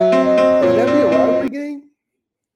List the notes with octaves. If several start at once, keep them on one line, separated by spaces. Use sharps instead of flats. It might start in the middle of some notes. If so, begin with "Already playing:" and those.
Already playing: F#3 E5
C4
D#5
C4
A#2 C#5
C4 D5
C4 D#5